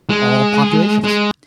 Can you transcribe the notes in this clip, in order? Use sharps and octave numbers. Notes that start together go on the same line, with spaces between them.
G#3
G#3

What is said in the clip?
all populations.